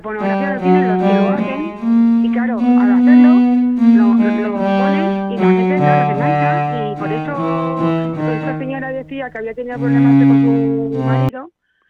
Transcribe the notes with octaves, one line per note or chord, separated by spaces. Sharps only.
G3
F#3
G3
G#3
A#3
B3
B3
A#3
G#3
G3
F#3
D3
D3
D#3
E3
E3
D#3
C#3
C3